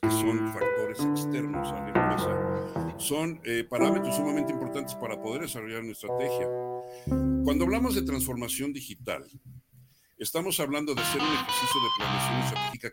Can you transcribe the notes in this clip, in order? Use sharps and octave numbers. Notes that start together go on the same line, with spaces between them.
A2
B4
D3
C#2
B1
F#1
E2
G3 E4
B2
D2 C4
D#3 F4
B3 C4
B4 C5
C6
C2
G#4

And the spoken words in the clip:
que son factores externos a la empresa son eh, parámetros sumamente importantes para poder desarrollar una estrategia. Cuando hablamos de transformación digital, estamos hablando de hacer un ejercicio de planeación estratégica